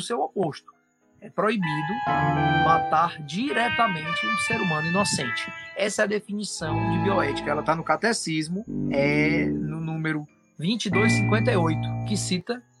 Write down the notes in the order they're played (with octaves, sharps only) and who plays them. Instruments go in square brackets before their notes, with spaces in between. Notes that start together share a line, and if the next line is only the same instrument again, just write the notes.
[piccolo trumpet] G#5 [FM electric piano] A5 B5
[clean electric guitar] E2 D3 D5 [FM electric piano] F4 A4 B5
[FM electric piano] E3 [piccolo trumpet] G5
[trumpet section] D#4
D5
A5
E4
[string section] A1 E4 G#5 A5
[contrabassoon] G1
D2
[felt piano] A#1 B6 D7